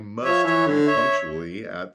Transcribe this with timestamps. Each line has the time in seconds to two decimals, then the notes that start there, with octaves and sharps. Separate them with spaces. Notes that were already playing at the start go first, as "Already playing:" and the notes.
0.24 F3 C#5 E5
0.45 E3 C#5 E5
0.67 D3
0.87 C#5 E5